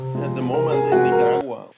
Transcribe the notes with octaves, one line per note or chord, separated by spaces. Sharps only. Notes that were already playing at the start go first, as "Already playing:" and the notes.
Already playing: C3
F3 G#3
C3 A#4
G#4
F3 G#3 F#4
A#4